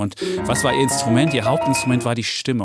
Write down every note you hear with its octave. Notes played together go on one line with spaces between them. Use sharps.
F#3
C#2
A#6
A#5
C#3
E4
D#7
E5
A#5
D#7
A#2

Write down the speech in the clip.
Und was war ihr Instrument? Ihr Hauptinstrument war die Stimme.